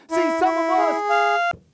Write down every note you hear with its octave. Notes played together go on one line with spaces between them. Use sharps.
E4
E4
G#4
F5